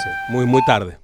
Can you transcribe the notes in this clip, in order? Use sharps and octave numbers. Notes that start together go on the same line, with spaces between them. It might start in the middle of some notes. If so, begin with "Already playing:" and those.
Already playing: G5
A5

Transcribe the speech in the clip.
Sí, muy, muy tarde.